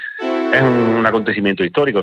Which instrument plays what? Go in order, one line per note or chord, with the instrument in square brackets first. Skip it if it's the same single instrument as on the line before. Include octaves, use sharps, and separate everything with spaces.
[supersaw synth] C4 E4 F#4 A4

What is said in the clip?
es un, acontecimiento histórico.